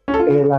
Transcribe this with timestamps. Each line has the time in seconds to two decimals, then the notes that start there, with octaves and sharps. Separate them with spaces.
0.08 C#4
0.14 A4
0.20 F4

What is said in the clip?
eh, la